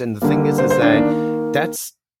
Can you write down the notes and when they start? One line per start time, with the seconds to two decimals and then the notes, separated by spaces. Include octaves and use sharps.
0.22 D3 G3 A#3
0.58 C5
0.70 C5
0.82 D4
0.94 D#3 A#3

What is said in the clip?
And the thing is is that that's